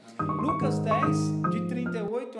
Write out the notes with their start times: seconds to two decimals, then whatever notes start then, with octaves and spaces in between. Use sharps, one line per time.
0.19 G2 D#3 D#6
0.29 C#6
0.39 C6
0.48 C#6
0.61 G#2 D#3
0.91 C#6
1.03 G#2 D#3 D#6
1.44 G#2 F3 D#6
1.86 F3 F6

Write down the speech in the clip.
Amém. Lucas 10, de 38